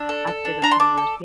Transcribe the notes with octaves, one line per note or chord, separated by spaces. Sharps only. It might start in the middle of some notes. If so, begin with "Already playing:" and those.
Already playing: D4 E6
A4
A4
D4
D4 A#5
C6
D4 D6
A4